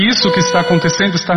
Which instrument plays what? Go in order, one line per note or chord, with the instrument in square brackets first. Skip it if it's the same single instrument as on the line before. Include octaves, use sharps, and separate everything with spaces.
[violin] B4 F#6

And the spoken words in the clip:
isso que está acontecendo está